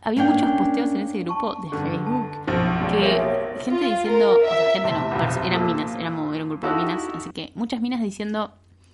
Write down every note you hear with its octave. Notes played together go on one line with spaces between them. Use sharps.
A#3 C#4 D4 G5
A5 C#6
G2 D3
A5
B1 F3
F#3 G#3 D5
A#3 G4 C#5 E5
F4
A#4
E5
E2 C3 A3
B1 F2 C3
A#2 F3 A4
D#4 E4 F#4 G4 A4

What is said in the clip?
Había muchos posteos en ese grupo de Facebook que gente diciendo, o sea, gente no, eran minas, éramos, era un grupo de minas, así que muchas minas diciendo